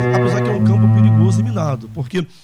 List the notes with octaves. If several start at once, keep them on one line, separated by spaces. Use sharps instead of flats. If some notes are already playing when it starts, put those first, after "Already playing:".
Already playing: B2
A2